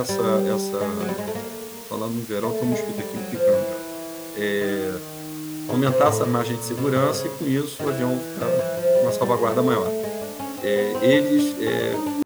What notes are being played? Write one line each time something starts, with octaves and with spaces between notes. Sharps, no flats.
G3
G#3
F#3
G3
G#3
A3
A#3
A3
A3
G#3
G3
F#3
F3
E3
D#3
C#3
C3
A2
A#2
B2
C3
C#3
D#3
E3
F3
E3
F3
G3
G#3
G3
G#3
A3
A#3
A3
G#3
D4
C#4
C4
B3
C4
D4
D4
C#4
D4
D#4
D4